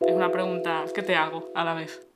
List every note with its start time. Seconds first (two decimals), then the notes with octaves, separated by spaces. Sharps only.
0.01 E4 F#4 G#4 B4 E5 F5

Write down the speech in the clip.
Es una pregunta que te hago a la vez.